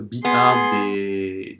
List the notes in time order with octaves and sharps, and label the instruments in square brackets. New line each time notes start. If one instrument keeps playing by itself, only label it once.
[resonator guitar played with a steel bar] B3 [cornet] G#4 [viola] C6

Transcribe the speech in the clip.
Beat Hard des,